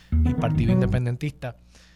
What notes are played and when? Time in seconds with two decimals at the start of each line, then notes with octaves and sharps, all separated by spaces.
0.12 D#2
0.26 B3
0.38 D#3
0.55 F#1
0.68 F#3
0.82 G1